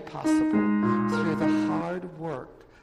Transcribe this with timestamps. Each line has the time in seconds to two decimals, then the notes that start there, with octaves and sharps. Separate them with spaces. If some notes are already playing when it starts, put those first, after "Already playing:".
0.24 D#4
0.53 G#3
0.82 A#2
1.12 A#4
1.41 D#4